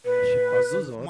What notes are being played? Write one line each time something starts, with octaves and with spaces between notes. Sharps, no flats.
B4